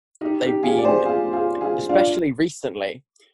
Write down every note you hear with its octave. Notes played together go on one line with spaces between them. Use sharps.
D#4 G4
D#4 G4
F4 G#4
D5
G#4 C5
F4 G#4
F4 G#4
F4 G#4
D4 F4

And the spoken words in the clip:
they've been, especially recently,